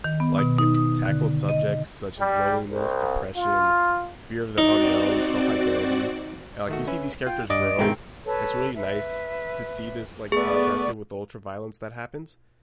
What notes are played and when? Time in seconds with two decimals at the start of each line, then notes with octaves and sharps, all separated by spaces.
0.04 D#3
0.20 B3
0.39 B2
0.58 D#4
0.75 D#6
1.06 D3
1.49 D#5
2.19 G3
2.70 C2
3.36 F4
4.58 C4 D#4 F#4 D5
6.69 D#3 A3 F#4
6.88 C#4 B4 E5
7.27 F4 G5
7.50 G2 D5 D#5 D7
7.79 G#2 B2 D#3 A3 C4 E4
8.25 A4 B4 C#5
8.76 B4 E5
10.32 A3 B3 G#4 D5 C#6